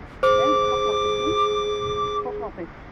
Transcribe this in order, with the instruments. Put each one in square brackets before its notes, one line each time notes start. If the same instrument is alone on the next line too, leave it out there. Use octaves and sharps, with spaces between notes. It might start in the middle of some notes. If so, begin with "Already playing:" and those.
[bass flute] G#4 [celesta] C5 [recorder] D6